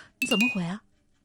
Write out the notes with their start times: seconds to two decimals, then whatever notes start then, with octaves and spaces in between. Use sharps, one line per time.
0.22 E7
0.31 F7
0.41 D#7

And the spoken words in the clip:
你怎么毁啊？